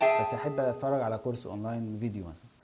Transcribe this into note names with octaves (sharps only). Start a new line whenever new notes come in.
G#4 E5 G5 A5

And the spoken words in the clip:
بس أحب أتفرج على كورس أونلاين فيديو مثلا.